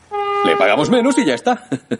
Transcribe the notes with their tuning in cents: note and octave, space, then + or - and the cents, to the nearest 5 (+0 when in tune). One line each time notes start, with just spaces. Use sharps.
G#4 -45
A#4 +5